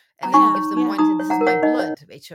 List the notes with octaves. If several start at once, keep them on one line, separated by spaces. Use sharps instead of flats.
A#5
D#4 G#5 C#6
C#5
D#4
D#4 A#5 D#6
C#5
F#5 A#5
A#4
C#5 F#5
D#4 D#5
C#5